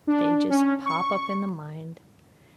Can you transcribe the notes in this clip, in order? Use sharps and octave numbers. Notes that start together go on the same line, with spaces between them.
D4
C#4
C#6